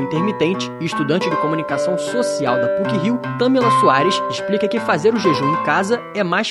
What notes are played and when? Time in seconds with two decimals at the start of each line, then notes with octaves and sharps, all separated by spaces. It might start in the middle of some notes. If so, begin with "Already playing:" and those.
Already playing: F#3 B4
0.15 B2
0.54 B2
0.92 A3
1.21 B4
1.31 G3 C5
1.69 D3
2.07 G3
2.46 G3
2.85 C3
3.24 C3
3.61 C3 C5
4.00 G3
4.38 G3
4.77 A2
5.15 A2
5.24 C5
5.34 B4
5.42 C5
5.53 A2
5.92 E3